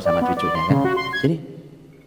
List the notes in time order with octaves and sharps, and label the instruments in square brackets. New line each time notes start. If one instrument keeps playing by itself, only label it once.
[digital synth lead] D5
B3
D5
C6
C#3
F#4
C6
G#6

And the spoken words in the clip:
sama cucunya kan? Sini